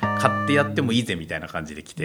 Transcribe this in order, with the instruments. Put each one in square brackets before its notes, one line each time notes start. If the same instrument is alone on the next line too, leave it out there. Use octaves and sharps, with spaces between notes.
[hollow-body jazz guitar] G#2 A#5 [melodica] D5